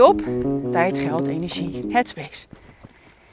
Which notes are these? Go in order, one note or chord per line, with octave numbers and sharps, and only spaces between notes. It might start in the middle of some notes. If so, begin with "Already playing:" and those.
G#2
B2
C#3
B2
C#3
B2
C#3
F#2
B2
G#2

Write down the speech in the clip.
op tijd, geld, energie, headspace.